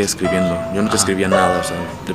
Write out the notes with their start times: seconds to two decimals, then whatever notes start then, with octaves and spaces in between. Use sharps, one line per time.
0.25 E5
1.32 C#5 D5 F#5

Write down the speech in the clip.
escribiendo, yo no te escribía nada, o sea, de